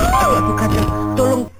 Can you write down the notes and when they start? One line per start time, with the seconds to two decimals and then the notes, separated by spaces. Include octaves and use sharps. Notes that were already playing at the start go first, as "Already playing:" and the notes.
0.13 G#2 C6 D6